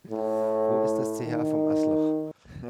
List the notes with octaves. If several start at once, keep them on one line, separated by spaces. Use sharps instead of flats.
A2
D#3